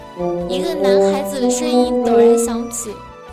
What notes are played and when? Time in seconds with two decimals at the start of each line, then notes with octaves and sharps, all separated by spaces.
0.18 F3
0.48 F#3
0.79 G3
1.41 B3
1.71 B3
2.03 A#3